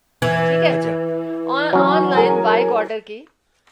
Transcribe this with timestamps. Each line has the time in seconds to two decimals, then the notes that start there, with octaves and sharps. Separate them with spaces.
0.22 E3 G#6
1.73 F#3 C#4
2.15 G#4 A#4 G#5